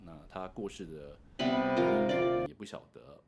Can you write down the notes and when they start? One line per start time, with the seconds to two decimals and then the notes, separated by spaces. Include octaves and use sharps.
1.39 C3 G3 B3 B5
1.77 F4 A#4
2.09 F4 D5